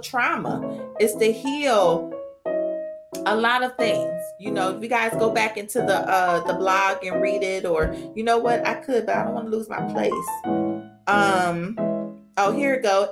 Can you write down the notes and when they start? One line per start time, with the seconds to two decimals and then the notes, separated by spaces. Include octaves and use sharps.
0.46 C3 D#3 A3 C4 G#5
0.62 C#5
0.78 C5
0.96 D#5
1.12 E3 C4 E4
1.45 A5
1.78 E3 C4 E4 F#5
2.11 C#5
2.45 F#3 C#4 E4 D#5
3.12 F#3 C#4 E4
3.78 C3 E3 C4 D#5
4.45 C3 E3 C4
5.12 C3 D#3 F#3 C#4 E4 E5
5.78 C3 D#3 F#3 C#4 E4 F#5
5.94 G#5
6.12 A5
6.28 C6
6.45 F#3 C4 E4 A5
6.66 C#5
6.89 C#5
7.11 F#3 C4 E4 D#5
7.77 C3 D#3 F#3 C#4 E4 C#5
8.44 C3 D#3 F#3 C#4 E4 D#5
9.11 D#3 G#3 D#4 E5
9.78 D#3 G#3 D#4 F#5
9.95 G#5
10.11 C6
10.27 A5
10.44 A2 E3 G#3 C#4 F#5
11.10 A2 E3 G#3 C#4
11.77 E3 G#3 C#4 E5
12.44 E3 G#3 C#4